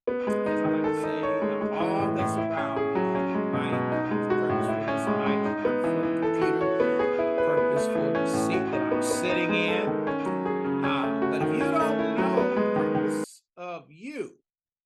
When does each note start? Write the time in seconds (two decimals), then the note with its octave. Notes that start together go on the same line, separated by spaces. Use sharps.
0.07 B3
0.27 G#3
0.46 D#4
0.65 D#3
0.84 A4
1.03 D#4
1.23 C#5
1.42 G#3
1.61 G#3
1.80 E3
1.99 A2
2.19 A2
2.38 E4
2.57 C#4
2.76 G#4
2.95 F#3
3.15 C#4
3.34 G#3
3.54 B2
3.72 B2
3.92 D#4
4.11 G#3
4.30 F#4
4.49 A2
4.68 E4
4.88 C#4
5.07 G#3
5.26 G#3
5.45 D#4
5.65 B3
5.84 E3
6.03 E3
6.22 A4
6.41 F#4
6.61 C#5
6.80 B3
6.99 G#4
7.19 E4
7.38 B4
7.57 B3
7.76 A3
7.95 E3
8.15 C#4
8.34 A2
8.53 F#4
8.73 D#4
8.91 B3
9.11 B3
9.30 D#4
9.49 G#3
9.68 A4
9.87 D#3
10.07 C#4
10.26 F#3
10.45 G#4
10.64 C#3
10.84 C#4
11.03 A3
11.22 F#4
11.41 D#3
11.61 C#4
11.80 A3
11.99 E4
12.18 F#3
12.37 B3
12.56 G#3
12.76 D#3
12.95 D#3